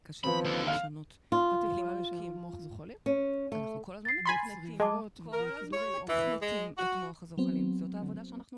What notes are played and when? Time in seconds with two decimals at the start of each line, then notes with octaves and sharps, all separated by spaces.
0.24 F3 B3 C4 B5
0.45 D#2 D3
0.67 F5 F6
1.32 F4
3.06 C#4
3.52 A3
4.05 A6 C7
4.26 G#5 B5 C6
4.80 G#3 D#5 A5 D6
5.33 A#4
5.73 C#5
6.09 E3
6.41 G#3
6.78 F#4
7.38 F#3 B3 C4